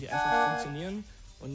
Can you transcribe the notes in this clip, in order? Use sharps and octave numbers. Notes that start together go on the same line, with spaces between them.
D4 F#5 G#5
A#3
A#3